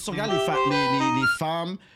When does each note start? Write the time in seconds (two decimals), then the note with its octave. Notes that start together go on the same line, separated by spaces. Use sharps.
0.10 D3
0.28 G4 E5
0.52 G4 C5
0.70 B4 G5
1.00 D#4
1.22 F6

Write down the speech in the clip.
tu regardes les, les, les femmes